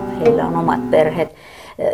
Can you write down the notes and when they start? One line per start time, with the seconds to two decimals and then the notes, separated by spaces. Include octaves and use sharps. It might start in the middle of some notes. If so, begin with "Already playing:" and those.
Already playing: C#2 B2 G3
0.26 A#3 C4
0.66 B2